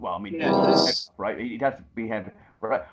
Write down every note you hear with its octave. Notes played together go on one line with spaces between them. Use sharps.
F#1 E2 C3 D#3 G3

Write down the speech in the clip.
Well, I mean, yeah, right? He'd have to be head right?